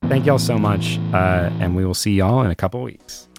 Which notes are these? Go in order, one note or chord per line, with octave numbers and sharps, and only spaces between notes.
A2 E3 B3